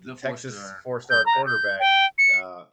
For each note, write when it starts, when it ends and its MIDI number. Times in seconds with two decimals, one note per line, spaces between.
1.10 1.24 91
1.26 1.42 82
1.46 1.76 91
1.79 2.06 79
2.18 2.37 97